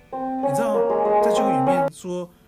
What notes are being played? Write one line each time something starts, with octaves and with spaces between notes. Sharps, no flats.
C4
C#4
A#3
G#3
G#3
A#3
C4
C#4